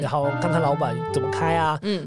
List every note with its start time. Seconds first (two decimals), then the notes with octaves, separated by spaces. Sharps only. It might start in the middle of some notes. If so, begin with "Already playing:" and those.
0.23 B2 D4 D#4 F5
0.70 E3 A4
1.08 G2 G4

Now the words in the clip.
然后看看老板怎么开啊，嗯。